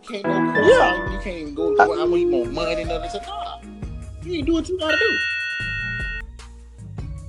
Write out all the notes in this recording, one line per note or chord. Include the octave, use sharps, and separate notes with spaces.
E3 B3 E4
G2 D4 A6
G#4
F4
D#5
F5
F6 F#6 A#6 E7 F7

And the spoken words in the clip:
Can't no court Yeah. You can't even go to court. I want more money and other stuff. Nah, you ain't do what you gotta do.